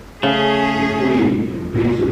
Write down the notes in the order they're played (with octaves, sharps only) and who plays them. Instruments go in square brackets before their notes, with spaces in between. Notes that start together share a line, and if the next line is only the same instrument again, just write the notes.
[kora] C#3 [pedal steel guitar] A3 [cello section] C#4 G#4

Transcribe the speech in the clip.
in cui il